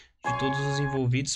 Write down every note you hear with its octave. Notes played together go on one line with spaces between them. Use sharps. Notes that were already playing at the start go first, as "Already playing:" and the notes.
C#5 G#5 C6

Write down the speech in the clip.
de todos os envolvidos.